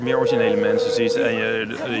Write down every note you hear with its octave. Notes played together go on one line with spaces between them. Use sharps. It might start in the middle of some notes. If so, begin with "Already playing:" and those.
A#4 B4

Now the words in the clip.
meer originele mensen ziet. En, je,